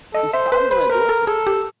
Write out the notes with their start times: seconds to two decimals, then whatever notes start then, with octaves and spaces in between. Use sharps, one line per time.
0.14 A4 D#5
0.33 C5 E5
0.52 B4 C5
0.71 B4 C5
0.90 A#4 B4
1.09 A4
1.27 G#4 A4
1.47 G4